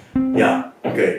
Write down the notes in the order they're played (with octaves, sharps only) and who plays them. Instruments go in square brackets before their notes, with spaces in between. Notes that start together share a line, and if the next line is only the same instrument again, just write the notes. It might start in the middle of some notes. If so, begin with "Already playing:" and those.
[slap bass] C4